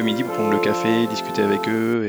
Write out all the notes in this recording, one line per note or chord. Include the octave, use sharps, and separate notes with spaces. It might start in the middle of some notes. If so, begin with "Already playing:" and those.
Already playing: C3 G3 F4
F3 D4 F4 A4
A4
C3 F3 A3 F4 A4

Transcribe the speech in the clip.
à midi pour prendre le café, discuter avec eux.